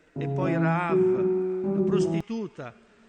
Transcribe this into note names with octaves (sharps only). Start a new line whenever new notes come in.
C#3
E3
F#3
F#3
G3
F#3
F#3
E3